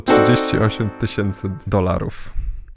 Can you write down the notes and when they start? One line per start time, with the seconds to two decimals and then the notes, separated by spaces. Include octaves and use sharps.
0.08 C4 D#4 F#4 A4 D5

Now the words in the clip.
38 tysięcy dolarów.